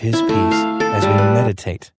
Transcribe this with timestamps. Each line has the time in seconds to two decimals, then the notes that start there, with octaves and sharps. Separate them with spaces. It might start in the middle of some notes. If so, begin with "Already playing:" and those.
0.13 E4
0.29 A3
0.51 F5
0.80 A4
1.02 G3
1.18 B4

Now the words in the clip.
His peace as we meditate